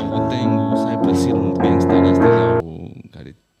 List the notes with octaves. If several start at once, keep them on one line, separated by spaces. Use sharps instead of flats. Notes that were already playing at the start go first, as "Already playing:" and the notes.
Already playing: A3 C#4
A2 A3 C#4
A2 A3 C#4
A2 A3 C#4
F#2 C#3 F3
F#2 C#3 F3
F#2 C#3 F3
F#2 C#3 F3
A#2 A3 D#4